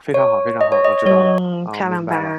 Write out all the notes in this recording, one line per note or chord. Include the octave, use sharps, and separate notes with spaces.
C#5
D#5
C#5
D#5
C#5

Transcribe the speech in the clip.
非常好，非常好，我知道了。嗯漂亮吧